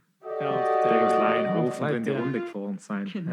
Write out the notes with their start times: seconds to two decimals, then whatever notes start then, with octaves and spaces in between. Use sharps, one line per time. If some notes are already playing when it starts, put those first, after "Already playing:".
0.24 F#4 G4 A4 D5 D#5
2.14 F4